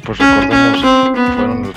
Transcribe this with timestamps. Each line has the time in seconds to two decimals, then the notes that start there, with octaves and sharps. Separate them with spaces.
0.20 C#4
0.52 C#4
0.83 C4
1.16 B3